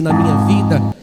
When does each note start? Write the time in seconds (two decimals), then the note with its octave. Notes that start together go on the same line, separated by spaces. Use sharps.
0.10 F2 G#2